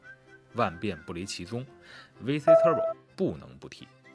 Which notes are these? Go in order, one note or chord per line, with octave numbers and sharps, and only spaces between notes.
E5